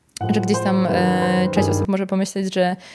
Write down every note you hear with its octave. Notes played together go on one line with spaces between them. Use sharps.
A2 F3 G#3 F#5
C5
F#2 D#3 G3 B4
C5
G2 D#3 G3 G#4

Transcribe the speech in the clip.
że gdzieś tam e, część osób może pomyśleć, że,